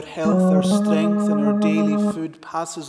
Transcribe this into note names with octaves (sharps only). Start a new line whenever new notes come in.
G#3
F#3
F#3
G#3